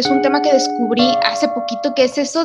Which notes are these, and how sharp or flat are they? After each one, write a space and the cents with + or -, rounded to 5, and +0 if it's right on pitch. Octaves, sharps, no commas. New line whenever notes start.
D4 +0 G#4 -10 F#5 +0
D5 +0 F5 -30 C#6 -15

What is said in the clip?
es un tema que descubrí hace poquito, que es eso